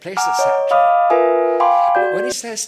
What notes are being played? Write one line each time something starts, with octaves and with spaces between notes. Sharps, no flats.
F#5 G#5 A#5 D6 F6
C#5 D#5
D#5 F5 B5 D6 D#6 F6
F4 A#4 B4 E5 G#5 D#6
F5 G5 G#5 B5 C6 D6
F#4 D5 G6